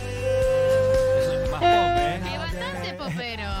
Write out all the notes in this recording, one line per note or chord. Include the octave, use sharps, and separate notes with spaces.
C5
F4